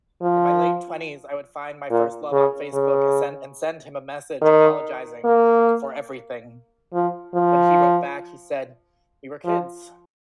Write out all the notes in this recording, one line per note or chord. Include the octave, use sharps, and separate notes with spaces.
F3
A#2
C#3
C#3
D#3
A#3
F3
F3
F3